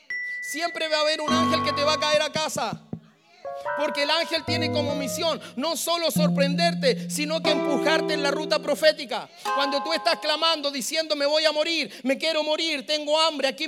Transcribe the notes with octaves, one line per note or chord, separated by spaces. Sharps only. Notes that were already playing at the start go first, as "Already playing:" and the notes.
B6
G1 B3 C#6
C#5 F5
D5 A#5 B5 E6 F#6 G6
G#2 B3 B4 F5 C7
F3 D#5
F3
E4 G4
G#4 C5